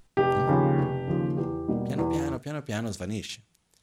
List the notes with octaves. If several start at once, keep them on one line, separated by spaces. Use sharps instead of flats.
F1 G4
D#2 C#3 F3
F1
D#2 C#3 F3
E2 G4
B2 G3 A#3
E2